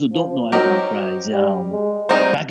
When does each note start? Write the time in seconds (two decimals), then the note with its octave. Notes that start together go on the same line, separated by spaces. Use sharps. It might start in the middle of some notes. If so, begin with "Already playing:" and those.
0.13 F3
0.52 F#3 C4 D#4 G4 A#4
1.31 G3
1.71 G#3
2.09 G3 C4 D#4 G#4 C5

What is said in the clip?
who don't know Eyes on the Prize, um, back